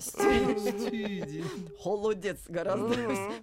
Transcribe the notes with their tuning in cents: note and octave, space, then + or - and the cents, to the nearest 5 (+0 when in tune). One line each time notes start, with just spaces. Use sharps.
G4 +45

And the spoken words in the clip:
Стюдень. Холодец гораздо.